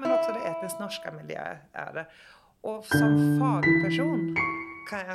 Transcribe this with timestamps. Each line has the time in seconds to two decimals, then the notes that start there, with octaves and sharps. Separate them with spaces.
0.05 E4
2.91 D3 G6
3.63 E3 B6
4.36 C#6 C7 C#7